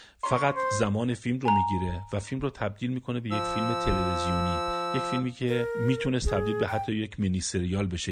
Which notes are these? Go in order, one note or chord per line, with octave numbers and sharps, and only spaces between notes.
C#4 A#5 C6
C5
G#5 A#5
F3 E6
A#4
G#4
G5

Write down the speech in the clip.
فقط زمان فیلم رو می‌گیره و فیلم رو تبدیل می‌کنه به یک فیلم تلویزیونی. یک فیلمی که می‌تونست تبدیل به حتی یک مینی سریال بشه.